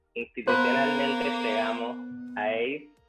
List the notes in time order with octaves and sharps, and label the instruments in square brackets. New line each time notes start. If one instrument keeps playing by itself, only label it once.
[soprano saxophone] A#3 [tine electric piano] B3 F#6 [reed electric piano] C5 B5